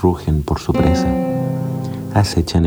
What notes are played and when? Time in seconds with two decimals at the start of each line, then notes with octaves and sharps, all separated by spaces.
0.74 F3 F#3 C4
1.24 G#1 C3 E3